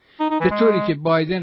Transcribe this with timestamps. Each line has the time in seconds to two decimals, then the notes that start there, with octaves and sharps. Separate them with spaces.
0.20 D#4
0.30 D#4
0.41 E3
0.51 G#3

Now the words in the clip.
به طوری که بایدن